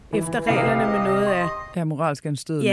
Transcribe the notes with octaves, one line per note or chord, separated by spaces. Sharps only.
E3
C3 E4 B4 D#5 F5 C7
D#5
C6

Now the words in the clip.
efter reglerne, med noget af... Ja, moralsk anstødeligt.